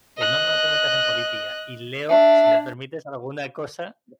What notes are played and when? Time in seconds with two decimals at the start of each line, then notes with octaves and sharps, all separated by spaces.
0.18 D#5 F#6
2.10 D4 E5